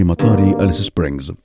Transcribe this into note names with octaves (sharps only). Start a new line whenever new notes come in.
G2 D3 A#3 B3 D#4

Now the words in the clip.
مطار أليس سبرينغز